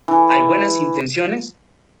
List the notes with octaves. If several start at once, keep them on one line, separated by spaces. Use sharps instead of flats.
E3